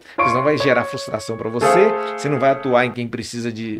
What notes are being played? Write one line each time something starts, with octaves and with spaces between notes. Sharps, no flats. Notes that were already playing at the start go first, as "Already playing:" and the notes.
F4 C#5 C6 C#6 D7
C#5
A3 G#4 A4 C5 F5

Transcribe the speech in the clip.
Porque senão vai gerar frustração para você, você não vai atuar em quem precisa de